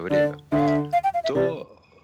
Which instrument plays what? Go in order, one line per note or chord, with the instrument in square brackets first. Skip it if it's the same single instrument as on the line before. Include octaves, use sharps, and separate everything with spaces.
[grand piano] D3 [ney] D5
[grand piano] D3 [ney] E5
[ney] F5
E5
F5
G5
F5
E5
[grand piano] C3 [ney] D5